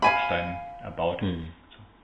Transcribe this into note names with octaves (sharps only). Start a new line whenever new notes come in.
F5 G#5 B5